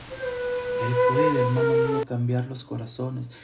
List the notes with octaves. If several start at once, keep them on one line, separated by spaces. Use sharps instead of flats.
C5
C5
B4
A#4
A4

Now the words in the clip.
Él puede, hermano mío, cambiar los corazones.